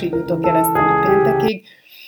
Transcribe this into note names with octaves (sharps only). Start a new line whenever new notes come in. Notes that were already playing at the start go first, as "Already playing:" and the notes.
Already playing: C#2
A#4
E3
A4
C#2 G#4
G4
C#3